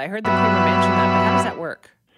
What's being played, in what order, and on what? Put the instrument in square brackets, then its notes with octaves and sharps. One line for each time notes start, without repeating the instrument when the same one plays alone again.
[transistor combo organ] G2 F#3 B3 E5 B5